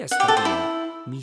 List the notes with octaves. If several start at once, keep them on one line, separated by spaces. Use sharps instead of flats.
F#5
G4
A4
C5
E4